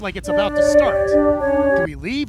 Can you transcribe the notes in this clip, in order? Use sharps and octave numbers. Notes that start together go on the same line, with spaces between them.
D4 D5
C#5
G4
D4
C#4 C#5
G4